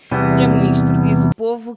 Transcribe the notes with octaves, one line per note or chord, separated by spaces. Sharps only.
E2 C3 E3 G3 B3